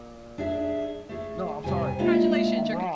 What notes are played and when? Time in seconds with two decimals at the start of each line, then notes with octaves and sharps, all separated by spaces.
0.38 D4 G#4 E5
1.09 A3 G#4
1.64 A2 C3 G3 G#5
1.99 G#3 A#3 D4 E4 F4